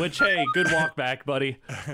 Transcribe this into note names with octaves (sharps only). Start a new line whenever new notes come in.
F6
A6
F5
D#6
G6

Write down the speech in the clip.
Which, hey, good walk back, buddy.